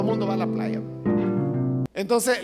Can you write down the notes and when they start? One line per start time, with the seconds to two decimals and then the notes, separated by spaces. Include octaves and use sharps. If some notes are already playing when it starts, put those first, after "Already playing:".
Already playing: C3 E3 G3 C4 E4
0.10 A3
0.26 A3
1.05 A#2 F#3 G#3 A#3 D4 F4
1.22 G3
1.37 C#3
1.54 C3